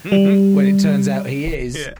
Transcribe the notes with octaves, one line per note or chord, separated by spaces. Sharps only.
G3